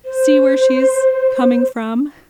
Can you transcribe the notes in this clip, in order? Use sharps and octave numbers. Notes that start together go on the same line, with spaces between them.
C5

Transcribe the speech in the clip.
see where she's coming from.